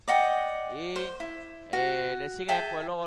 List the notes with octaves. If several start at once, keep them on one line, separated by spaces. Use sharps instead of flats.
D5 D#5 F#5 G5
C5
E4
F#4
G#4 E5 G5 A5